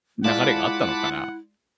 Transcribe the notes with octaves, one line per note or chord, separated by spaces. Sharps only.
G#3 E4 F4 D5 F#5 A5 B5 D6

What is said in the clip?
流れがあったのかな